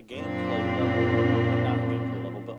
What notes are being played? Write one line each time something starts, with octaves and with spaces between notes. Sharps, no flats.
F#2 A#2 C4 D4